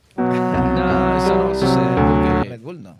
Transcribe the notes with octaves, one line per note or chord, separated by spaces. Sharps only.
B2 F#3
C2
C2
G3
C3 F#3
D2